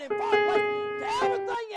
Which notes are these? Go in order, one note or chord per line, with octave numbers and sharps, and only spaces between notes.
G#4
G#4
G#4
G4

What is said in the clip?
and fourth place to everything